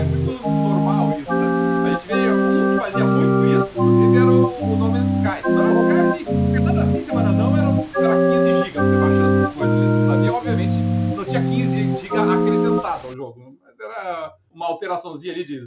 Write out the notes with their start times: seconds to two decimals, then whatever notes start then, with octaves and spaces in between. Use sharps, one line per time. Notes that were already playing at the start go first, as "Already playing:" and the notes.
Already playing: F2 C3 D#3
0.44 D#3 G#3 C#4
1.27 F3 A#3 C#4 G4 C5
2.10 G3 C4 G4 C5
2.94 C3 G3 C4 G4 A#4
3.77 A#2 G3 C4 F4
4.60 G2 G3 C4
5.44 F3 G#3 C4 F4 C5
6.27 F2 C#3 G3 A#3
7.11 G#2 F3 G#3 C4
7.94 F3 C4 G4 C#5
8.77 G2 G3 C4 G4 C5
9.60 A#2 G#3 D#4 A#4
10.44 G#2 F3 A#3
11.27 C3 F3 C4
12.11 F3 A#3 D#4 G#4